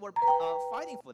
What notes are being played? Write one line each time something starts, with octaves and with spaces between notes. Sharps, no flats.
A#5
B4
G5